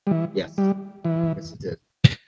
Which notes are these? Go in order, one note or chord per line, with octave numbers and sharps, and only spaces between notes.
G3
E3
G3
E3